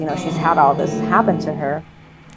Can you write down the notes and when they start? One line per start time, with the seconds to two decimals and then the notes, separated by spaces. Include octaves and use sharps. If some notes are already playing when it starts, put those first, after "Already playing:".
Already playing: E2 C3 D#3 G#3
0.09 F#3
0.18 F3
0.26 E3
0.34 D#2 D3 D#3 F3
0.79 D#2 A2 D3 F3
1.23 G#1 F#2 D#3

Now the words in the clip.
You know, she's had all this happen to her,